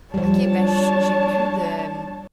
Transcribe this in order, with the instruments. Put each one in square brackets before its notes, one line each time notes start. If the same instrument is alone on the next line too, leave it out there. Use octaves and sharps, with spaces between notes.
[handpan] F3 G3 [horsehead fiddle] D4 A5 [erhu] C#5